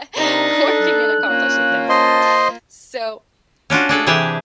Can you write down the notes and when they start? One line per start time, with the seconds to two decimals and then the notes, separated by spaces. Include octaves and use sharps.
0.17 C3 D4 D#4 A#4
0.65 A4 F#6
1.27 A#3 C#4 F4
1.89 C5 D#5 A5 C6
3.70 C#4 D4 F4 F#4
3.89 D4 G#4 A4
4.06 C3 E3 G4 G#4 E5 A5